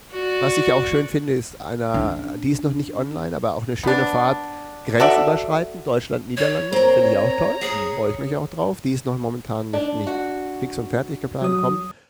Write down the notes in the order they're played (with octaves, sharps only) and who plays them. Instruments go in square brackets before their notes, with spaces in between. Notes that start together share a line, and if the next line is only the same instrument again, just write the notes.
[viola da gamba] F#4 D5
[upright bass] C#4 D4
[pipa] B3 D4
F#4 A4 D5 E5
[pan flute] C#5
[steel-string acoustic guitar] C4 A#4 [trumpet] A#5
[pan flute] G#4 [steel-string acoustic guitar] C#5
[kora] D4
F#4
[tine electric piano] F#3 D#6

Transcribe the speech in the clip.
was ich auch schön finde, ist einer, die ist noch nicht online, aber auch eine schöne Fahrt grenzüberschreitend, Deutschland, Niederlande, finde ich auch toll, mhm. freue ich mich auch drauf. Die ist noch momentan nicht, nicht fix und fertig geplant, kommt.